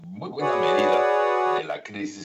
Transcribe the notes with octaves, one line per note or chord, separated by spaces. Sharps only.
F#4 G#4 B4 C#5 D5 F#5